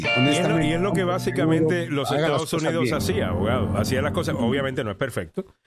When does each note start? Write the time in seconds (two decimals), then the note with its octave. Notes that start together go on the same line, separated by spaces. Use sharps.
0.03 B1 A4 D5 F5
2.92 F1 G2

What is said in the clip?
Y es, lo, Honestamente, y es lo que básicamente los Estados Unidos hacía, abogado. Hacía las cosas, obviamente no es perfecto.